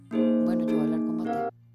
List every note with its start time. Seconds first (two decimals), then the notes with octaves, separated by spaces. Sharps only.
0.11 A#3 D#4 G#4 C5
0.68 A#3 D#4 G#4
1.25 C4 G4 A#4 F5